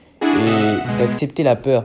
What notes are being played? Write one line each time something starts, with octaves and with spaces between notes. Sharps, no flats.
D4 E4 F#4 G#4
C3 D#5 E5 F#5 E7
F#5
B2 G#3